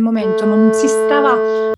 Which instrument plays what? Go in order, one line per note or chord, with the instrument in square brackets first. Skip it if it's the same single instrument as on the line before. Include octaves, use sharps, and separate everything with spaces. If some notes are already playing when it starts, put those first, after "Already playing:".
[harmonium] A3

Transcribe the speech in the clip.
momento non si stava